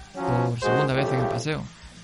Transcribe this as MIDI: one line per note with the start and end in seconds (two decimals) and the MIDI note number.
0.17 0.46 53
0.17 0.46 54
0.17 0.46 61
0.63 0.84 37
0.63 0.84 51
0.63 0.84 56
0.63 0.84 66
0.63 0.84 68
0.63 0.84 72
0.94 1.37 32
0.94 1.37 41
0.94 1.37 45
0.94 1.37 49
0.94 1.37 57
0.94 1.37 67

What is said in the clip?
por segunda vez en el paseo,